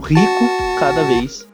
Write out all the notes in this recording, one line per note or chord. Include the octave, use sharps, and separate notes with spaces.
F#4 A5